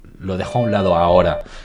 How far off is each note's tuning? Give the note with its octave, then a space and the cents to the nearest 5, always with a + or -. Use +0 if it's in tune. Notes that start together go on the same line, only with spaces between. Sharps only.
D5 +25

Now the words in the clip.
lo dejo a un lado ahora